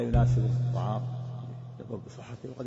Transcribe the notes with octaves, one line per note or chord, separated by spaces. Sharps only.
B2 E3